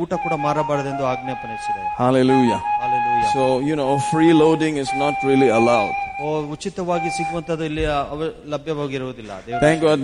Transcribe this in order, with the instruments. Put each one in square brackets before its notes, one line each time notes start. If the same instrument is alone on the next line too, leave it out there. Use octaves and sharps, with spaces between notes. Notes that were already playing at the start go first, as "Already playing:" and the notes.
[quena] G#5
G5
G#5
A#5
G#5
F5
G5
G#5
G#5
A#5
G#5
G#5
G#5
G5
G5
F5